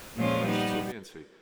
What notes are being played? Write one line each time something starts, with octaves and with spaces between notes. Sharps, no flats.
A#2 F3 G#3 C#4 F4
G3 B3 D#4